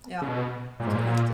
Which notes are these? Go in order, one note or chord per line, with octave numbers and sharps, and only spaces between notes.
C#3
B2
A#2
G#2
A#2